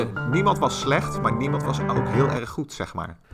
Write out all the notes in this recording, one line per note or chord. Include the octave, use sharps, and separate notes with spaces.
D3 F6
D2 F6
G3
E1 E6
D3 E6
D2
D6
G3
C6
E1
D3
D2
G3
E1
D3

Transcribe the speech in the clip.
eh, niemand was slecht, maar niemand was ook heel erg goed, zeg maar.